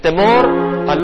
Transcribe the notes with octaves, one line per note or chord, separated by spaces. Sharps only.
F3 C#4 G#4